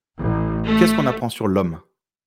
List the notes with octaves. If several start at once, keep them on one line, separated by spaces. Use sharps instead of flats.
A1
A3